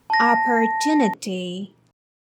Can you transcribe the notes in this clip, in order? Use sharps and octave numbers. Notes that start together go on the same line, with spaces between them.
A5 A#6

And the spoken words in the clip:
opportunity.